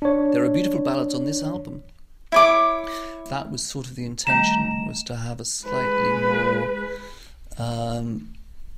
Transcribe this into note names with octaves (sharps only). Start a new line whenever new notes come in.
D4 C#5
E4 C#5 D6
D#3 G3 A3 A#5 E7
G#3 B4